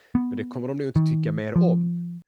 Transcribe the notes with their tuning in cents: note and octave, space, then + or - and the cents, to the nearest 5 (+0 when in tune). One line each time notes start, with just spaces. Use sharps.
B3 +0
D#3 +30
F3 -20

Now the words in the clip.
Men det kommer de nog inte tycka mer om.